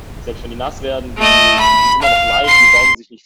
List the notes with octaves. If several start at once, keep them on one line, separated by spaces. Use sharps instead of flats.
A3 D#5
B5
F5
C6 C7